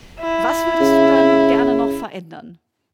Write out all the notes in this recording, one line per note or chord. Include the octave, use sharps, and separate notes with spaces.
E4
C#3